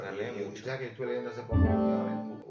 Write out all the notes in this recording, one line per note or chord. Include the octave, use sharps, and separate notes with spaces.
A4
E2 G2 C4 D4 D5
G3 A3 C4 D4
D4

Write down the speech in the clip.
Se lee mucho. Ya que estuve leyendo hace poco, últimamente,